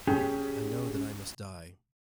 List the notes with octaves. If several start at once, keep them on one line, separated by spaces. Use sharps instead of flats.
C#4 G4 G#4 G5